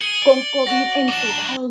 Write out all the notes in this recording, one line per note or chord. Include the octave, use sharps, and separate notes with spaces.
G#4 C#7 G7
D5
F#4 C#5 F#5 A#6
F#3 D4 D6 E7
A5 A#5